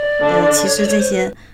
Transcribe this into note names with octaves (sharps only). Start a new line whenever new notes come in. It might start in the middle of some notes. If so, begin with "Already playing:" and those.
Already playing: D5
D3 D4
C#5
C#5
D5
C#5
C5
B4